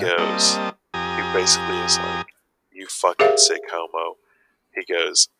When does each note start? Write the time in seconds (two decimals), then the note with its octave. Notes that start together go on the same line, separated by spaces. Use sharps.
0.18 G3 A#3 C4 D#5 A5
0.94 F2 G4 G#5 A#5 D#6
3.19 G4 G#4 A#4 C#5 E5 F5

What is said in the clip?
he goes, he basically is like, "You fucking sick homo." He goes,